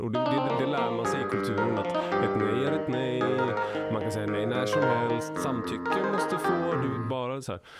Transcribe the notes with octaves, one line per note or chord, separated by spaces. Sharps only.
D#4
D4
C4
F3 A#3
F3 A#3
G2 G#4
G2
F3 A#4
D4
F3
D#4
G2 G4
G2
D#3
D#3
G#2 G#4
A#4
G#2
A#4
D#3
D#3
G#2
G#2
C5
D#3 A#4
D#3
F2
F2
A#4
D#3 G#4
C5
G#4
D#3 A#4
G#4
F2 G4
F2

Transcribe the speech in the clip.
Och det, det, det lär man sig i kulturen att ett nej är ett nej. Man kan säga nej när som helst. Samtycke måste få, du bara så här.